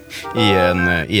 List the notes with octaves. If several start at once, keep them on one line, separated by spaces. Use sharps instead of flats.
G4 A#4
B3 C#4 B4 E6
F4 G6